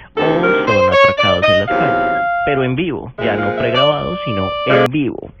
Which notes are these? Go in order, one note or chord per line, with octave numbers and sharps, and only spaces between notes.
D2 C3 D#3 A4
A#4
C5
C#5
D5
D#5
E2 C3 D#3 F#3 F5
A#2 F3 G#3 E5
F5
E5
D5
D5
D3 F3 G#3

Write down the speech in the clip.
o son atracados en las calles. Pero en vivo, ya no pregrabado, sino en vivo.